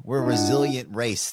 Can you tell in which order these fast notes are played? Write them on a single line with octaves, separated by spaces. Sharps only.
E4 D#5 D4 F4 F#5